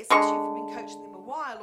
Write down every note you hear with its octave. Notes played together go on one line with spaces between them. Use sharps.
D3 G#3 C#6